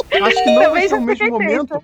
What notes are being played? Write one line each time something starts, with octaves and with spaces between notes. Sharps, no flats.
G4
A#4
F#5
D#5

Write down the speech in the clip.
Acho que não Também vai ser o mesmo momento.